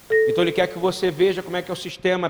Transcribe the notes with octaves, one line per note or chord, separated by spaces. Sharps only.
A4 A#6